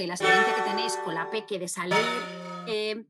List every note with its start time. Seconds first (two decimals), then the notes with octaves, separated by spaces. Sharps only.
0.20 G3 F#4 A4
1.91 F3